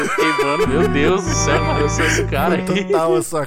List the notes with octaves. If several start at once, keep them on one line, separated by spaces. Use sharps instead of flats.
B5 D6
G1 F3 B3 C4 F#4
A1 D#3 G3 D6
F#3